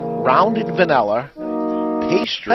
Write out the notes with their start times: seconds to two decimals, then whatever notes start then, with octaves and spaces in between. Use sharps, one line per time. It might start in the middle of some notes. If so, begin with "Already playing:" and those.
Already playing: C#3 E3 A#3
1.39 F#3 A#3 D#4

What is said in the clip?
Rounded vanilla. Pastry.